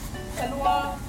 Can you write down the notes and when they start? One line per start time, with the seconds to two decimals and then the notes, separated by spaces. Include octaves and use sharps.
0.14 F#4 D5
0.37 E5
0.63 D#4 C5 F#5 A5
0.83 C#5